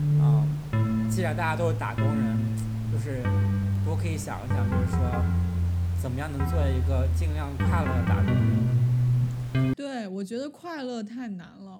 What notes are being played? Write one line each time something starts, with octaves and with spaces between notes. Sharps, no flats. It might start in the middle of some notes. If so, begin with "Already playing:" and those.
Already playing: D3
A2
A2
G2
G2
F2
E2
F2
E2
G2
F2
F2
G2
B2
A2
B2
C3